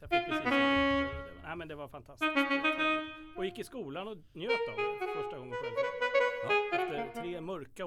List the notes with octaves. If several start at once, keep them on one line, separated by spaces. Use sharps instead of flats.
F4
D#4
B3
C#4
D#4
C#4
C#4
D#4
D#4
F4
A#4
G#4
F#4
G#4
B4
A#4
C#5
B4
B4
C#5
B4
G#4
F4
F#4
A#3
A#3